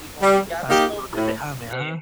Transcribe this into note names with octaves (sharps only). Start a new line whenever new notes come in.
G3
A#3 D#4 G4
A2